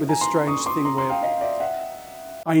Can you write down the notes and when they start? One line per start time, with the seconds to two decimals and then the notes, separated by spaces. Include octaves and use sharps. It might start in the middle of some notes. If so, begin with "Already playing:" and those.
0.09 G#5 A#5
0.21 A#5 C6
0.47 C#6 D#6
0.66 C6 D6
0.85 A#5 C6
0.97 A#5 C6
1.10 F5 G5
1.22 D#5 F5
1.41 D5 E5
1.60 E5 F#5